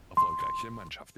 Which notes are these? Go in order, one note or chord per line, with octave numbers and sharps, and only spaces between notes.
C6